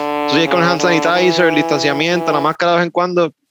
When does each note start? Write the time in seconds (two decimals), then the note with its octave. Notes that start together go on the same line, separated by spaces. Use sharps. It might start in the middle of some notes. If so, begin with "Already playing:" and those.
Already playing: D3
0.45 C#3
0.79 D3
1.13 E3
2.12 E3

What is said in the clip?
Tú sigues con el hand sanitizer, el distanciamiento, la máscara de vez en cuando,